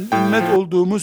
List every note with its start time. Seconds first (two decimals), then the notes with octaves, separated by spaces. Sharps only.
0.12 A2 G5
0.40 F3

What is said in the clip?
ümmet olduğumuz